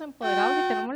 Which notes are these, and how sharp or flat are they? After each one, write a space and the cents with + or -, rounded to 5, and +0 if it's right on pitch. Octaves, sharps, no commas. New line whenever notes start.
F#4 -30 G5 -30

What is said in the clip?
empoderados y tenemos